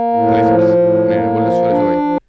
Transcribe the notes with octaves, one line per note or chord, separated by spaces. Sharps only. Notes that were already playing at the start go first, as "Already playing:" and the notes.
Already playing: A#3
A2
F3
A2
A#3
F3
D4
F3